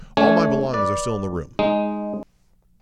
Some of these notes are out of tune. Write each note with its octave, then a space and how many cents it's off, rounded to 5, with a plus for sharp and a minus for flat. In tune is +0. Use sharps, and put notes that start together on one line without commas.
A3 -15 C#4 +45 G#5 +0
B4 -25 D5 +0
G#3 +0 D#4 +0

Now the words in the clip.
All my belongings are still in the room.